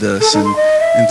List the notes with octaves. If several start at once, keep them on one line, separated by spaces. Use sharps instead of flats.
A4
D#4
C6
D#5
E5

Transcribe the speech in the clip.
this and, and